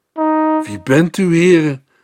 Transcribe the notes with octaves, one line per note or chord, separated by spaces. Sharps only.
D#4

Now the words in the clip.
Wie bent u, heren?